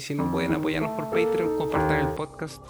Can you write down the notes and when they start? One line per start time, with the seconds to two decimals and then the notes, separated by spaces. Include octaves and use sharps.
0.18 F2
0.49 D#3
0.81 A3
1.12 A#3 A4
1.44 D#4
1.75 D#2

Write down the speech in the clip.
si no pueden apoyarnos por Patreon, compartan el podcast,